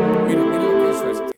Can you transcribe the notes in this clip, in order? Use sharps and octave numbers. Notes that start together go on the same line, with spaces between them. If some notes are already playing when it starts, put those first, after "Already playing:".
Already playing: D#3 F#3 A3
A3 C4 E4 G4